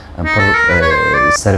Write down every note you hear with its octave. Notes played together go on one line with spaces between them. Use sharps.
D#4
A4
A#4
B4
C#5
C5
D5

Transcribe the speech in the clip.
em pir ser